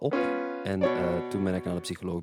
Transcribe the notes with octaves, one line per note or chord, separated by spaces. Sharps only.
B3 C#4 F4 B4
B2 C#5 D5